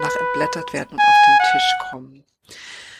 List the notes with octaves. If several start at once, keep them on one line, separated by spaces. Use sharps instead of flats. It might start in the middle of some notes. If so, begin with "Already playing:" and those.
Already playing: B4
G#5
F#5